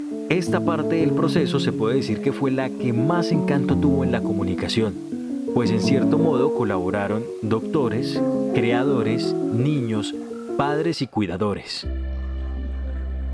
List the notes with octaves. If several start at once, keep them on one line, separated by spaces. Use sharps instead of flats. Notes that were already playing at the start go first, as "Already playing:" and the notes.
Already playing: D4
A3
E3
A2
D4
A3
C#3
G#3
F3
C#3
C#3
G#3
G#3
E4
C#4
G#3
G#3
E4
A3
F#3
D3
F2
A3
F#3
E4
B3
G3
D3
E4
B3
C#4
A#3
F#3
A2
C#4
A#3
A#4
F#4
D4
A#3
A#4
F#4
C4
G#3
E3
C#3
C4
G#3
F#4
C#4
G#3
E3
F#4
C#4
A#3
F4
D4
A#3
A#3
F4
G#4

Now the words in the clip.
Esta parte del proceso se puede decir que fue la que más encanto tuvo en la comunicación, pues en cierto modo colaboraron doctores, creadores, niños, padres y cuidadores